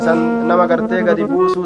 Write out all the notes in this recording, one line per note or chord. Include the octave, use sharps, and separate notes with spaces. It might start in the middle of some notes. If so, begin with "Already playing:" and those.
Already playing: A#3
B3
A3
A#3
A3
G#3
G#3
C#4
F#4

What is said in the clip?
سن نما قرتي قد بوسو